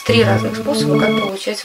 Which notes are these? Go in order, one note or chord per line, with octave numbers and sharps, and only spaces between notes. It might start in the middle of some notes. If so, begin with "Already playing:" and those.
Already playing: C#6
A2
A2
A3
A3
A3
D3
A3 C#6
A3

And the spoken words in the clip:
три разных способа, как получать